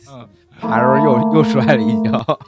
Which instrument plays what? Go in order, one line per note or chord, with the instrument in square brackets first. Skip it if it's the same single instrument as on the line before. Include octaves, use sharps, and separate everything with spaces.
[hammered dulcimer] A3 A#3 E4